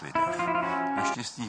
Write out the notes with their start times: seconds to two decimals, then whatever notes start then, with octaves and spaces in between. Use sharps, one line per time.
0.15 E4
0.27 F3
0.39 F4
0.48 E4
0.55 F4
0.62 C#4 E4 F#4
0.97 G#3 F4 G4